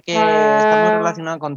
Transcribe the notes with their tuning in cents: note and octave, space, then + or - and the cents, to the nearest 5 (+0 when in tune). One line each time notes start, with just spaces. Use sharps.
A3 -45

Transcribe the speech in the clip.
que está muy relacionada con